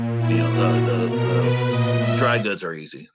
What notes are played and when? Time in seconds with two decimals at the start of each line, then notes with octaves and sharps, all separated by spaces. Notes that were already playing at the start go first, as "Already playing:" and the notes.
Already playing: A#2
0.18 E4
0.48 A#2 F#4
1.08 B2 A#4
1.38 B4
1.67 A#2 D#5
1.98 E5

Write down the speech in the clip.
you know, uh, the the dry goods are easy.